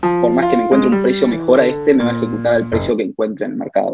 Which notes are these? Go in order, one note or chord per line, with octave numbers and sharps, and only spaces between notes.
F3
F4
G#3
G3
E3
D3
A#2
F#1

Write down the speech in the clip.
por más que me encuentre un precio mejor a este, me va a ejecutar al precio que encuentre en el mercado.